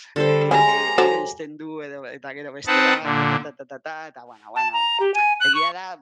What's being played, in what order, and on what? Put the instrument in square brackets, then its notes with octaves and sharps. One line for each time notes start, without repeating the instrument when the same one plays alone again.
[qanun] D3 G3 C5 [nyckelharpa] A4
[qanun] G#3 G4 [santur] G#5 [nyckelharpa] A#5
[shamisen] F#3 A4 C5
[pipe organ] C4 D#4 B4 F#5 A5
A#2 D3
[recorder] A5
A#5
G4
G#5
F#6
C#6